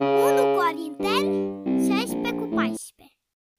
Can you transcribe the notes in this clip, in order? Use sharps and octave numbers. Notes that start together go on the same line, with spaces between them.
C#3
G2
C2
A#1
A2